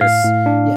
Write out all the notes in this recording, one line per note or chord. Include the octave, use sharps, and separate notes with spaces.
A2 F5
A2
D4